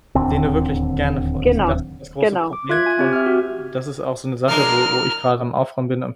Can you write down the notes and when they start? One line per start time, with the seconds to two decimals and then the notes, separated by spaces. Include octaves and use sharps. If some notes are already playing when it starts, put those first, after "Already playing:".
0.15 D1 D#2 D3 C4
2.53 D6
2.69 F4 E5 F#6 G#6
2.86 G#5 G#6
2.99 C4 G4
3.13 E5 F6
3.26 F#4
4.48 F3 G#3 D4 A#4 F6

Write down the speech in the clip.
denen du wirklich gerne folgst. Genau, Das ist das große genau. Problem. Und das ist auch so eine Sache, wo, wo ich gerade am Aufräumen bin am